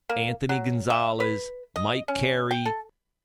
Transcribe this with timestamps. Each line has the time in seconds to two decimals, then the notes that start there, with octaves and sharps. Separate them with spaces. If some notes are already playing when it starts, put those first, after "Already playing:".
0.09 A#3
0.49 F#3
0.90 E5
1.20 B4
1.76 D#5
2.08 C#4
2.51 G5
2.66 A4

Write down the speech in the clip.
Anthony Gonzalez, Mike Carey.